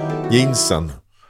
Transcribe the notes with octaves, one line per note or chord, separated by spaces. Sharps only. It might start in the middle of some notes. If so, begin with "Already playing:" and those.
Already playing: D#3 F#3 B3 E4 G4
A4
F#4
E4